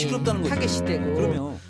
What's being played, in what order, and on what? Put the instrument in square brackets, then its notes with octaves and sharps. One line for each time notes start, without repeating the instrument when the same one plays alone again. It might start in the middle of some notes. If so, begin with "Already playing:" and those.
Already playing: [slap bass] C#3 B3
F2
F2
F2
C#3